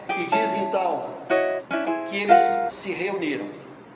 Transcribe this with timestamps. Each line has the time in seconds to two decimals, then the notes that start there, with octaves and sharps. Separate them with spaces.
0.09 G4 G#4 G5
0.32 C#4 E4 A5
1.30 E4 F#4 C#5 D#5
1.71 C#4 D4 E4
1.86 E4 G#4 C5
2.29 F4 A#4 F5 F#5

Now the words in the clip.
e diz então que eles se reuniram